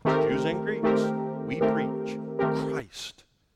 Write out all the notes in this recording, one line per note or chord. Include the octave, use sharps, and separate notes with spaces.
D#3 A3 C4 G4 A#4
D#3 A3 C4 G4 A#4
D#3 A3 C4 G4 A#4
D#3 A3 C4 G4 A#4